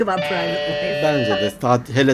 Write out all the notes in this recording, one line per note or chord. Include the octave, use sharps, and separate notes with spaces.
D5 F#5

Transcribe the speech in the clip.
about private life. Bence de tat- hele